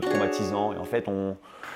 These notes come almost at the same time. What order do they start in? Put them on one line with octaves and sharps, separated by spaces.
F#4 D4 G#4 C#5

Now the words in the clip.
traumatisants. Et en fait, on,